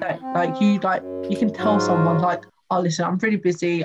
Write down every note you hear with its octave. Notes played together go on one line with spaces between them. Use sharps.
C4
F#2
G#2 F#3 F4 F#4